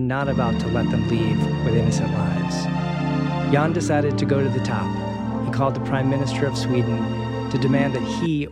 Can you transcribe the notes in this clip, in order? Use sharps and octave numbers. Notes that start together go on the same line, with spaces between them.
D#2 D3 F3 A3 A#5
D3 F3 C4 A5
D#5
F5
A2 G3 D4
A#5
A#2 A3 C4
A#5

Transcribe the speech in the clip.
not about to let them leave with innocent lives. Jan decided to go to the top. He called the Prime Minister of Sweden to demand that he